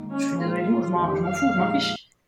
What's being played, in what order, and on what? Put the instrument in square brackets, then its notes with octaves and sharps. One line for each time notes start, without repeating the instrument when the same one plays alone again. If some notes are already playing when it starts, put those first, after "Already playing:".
Already playing: [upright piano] G#2 D#3 A#3 D#4
[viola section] C#4
[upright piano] A#2 G#3 C4 D#4 A#4 [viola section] F4
[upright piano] F1 F2 D#3 [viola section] G4
[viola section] F5
[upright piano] A#2 F3 G#3 D#4 G4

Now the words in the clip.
je suis désolée du mot, je m'en fous, je m'en fiche.